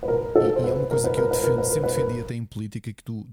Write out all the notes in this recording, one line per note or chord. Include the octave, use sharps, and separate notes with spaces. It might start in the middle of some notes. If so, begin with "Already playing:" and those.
B4
A#4
A4
C5
B4
A#4
B4
A#4
B4
A#4
B4
A#4
B4
A#4